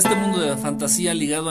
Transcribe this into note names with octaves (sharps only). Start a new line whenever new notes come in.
A3 A5